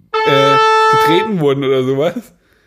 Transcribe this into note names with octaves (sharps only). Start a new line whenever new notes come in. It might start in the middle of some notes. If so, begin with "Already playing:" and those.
A4